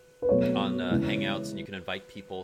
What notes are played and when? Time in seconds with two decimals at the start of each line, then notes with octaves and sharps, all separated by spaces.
0.22 B4
0.29 B2 F#3 A3 C#5
0.90 C#3 E3 G#3